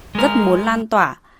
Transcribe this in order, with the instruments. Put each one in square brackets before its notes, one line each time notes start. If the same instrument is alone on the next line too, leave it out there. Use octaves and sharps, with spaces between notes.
[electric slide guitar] G#3 A#4